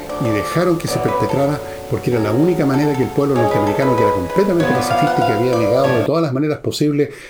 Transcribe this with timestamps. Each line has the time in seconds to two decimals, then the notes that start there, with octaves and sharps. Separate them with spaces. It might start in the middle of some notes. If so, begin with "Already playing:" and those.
Already playing: D2 D3 F3
0.09 D5
0.25 D5
0.88 F#2 D3 F#3 B3 D5
1.08 B4
1.29 A4
2.12 D2 C#3 F#3
2.74 A4
2.94 A4
3.36 G#3 C#4 G#4 C#5
3.51 B4
3.67 A4
3.82 B4
3.98 B4
4.30 B4
4.60 F3 B3 F4 B4 C#5
4.75 D5
4.91 F5
5.07 F#5
5.22 F5
5.53 D5
5.84 D3 F3 A3 D4 C#5